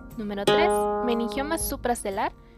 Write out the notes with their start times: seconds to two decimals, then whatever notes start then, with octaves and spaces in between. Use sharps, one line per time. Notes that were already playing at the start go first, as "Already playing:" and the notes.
0.47 G#3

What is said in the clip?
Número 3, meningioma supracelar.